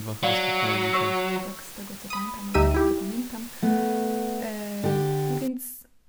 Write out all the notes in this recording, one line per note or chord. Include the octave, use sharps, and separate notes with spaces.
F#3 D5 F5
C#5 C#6 E6
B5 D#6
D2 D#4 G4 E5 E6 D#7
E4 G4
A3 B3
D3 G4